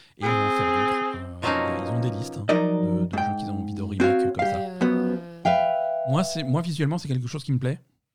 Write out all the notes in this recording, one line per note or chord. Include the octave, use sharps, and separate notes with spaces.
C4 G#4
B2 F3 F#3 A#3 C#4 D#4
F3 F#3 D#4 A#4 D5 D#5
G#2 G5
C4 F#4 C#5 F5
G4 F5
F#2 B3
B4 E5 F5 G5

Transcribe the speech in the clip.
et ils vont en faire d'autres. Euh, il y a- ils ont des listes hein, de, de jeux qu'ils ont envie de remake comme Mais ça. euh, Moi, moi visuellement, c'est quelque chose qui me plaît.